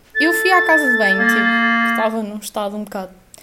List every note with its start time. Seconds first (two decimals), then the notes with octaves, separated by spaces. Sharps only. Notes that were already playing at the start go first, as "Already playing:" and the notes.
0.15 A4 A6
1.19 A#3